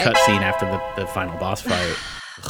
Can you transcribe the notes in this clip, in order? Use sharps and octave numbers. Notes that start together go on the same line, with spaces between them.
C5 E5 G#5 B5